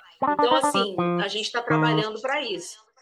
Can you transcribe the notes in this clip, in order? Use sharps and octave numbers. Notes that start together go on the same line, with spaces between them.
C4
D4
D4
D#4
D4
G3
F3
D#3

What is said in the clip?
Então, assim, a gente está trabalhando para isso.